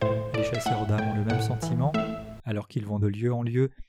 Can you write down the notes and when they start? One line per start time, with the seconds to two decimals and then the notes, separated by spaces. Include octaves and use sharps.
0.01 A2 C5
0.34 A2 D5
0.54 E5
0.66 A2 F#5
0.98 A2 G5
1.30 A2 F#5
1.62 E3
1.94 A2 E5